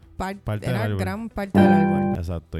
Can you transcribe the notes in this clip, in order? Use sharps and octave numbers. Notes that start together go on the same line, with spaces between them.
G2 G3 F4 G5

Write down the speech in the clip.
par- Parte era gran parte del árbol. Exacto.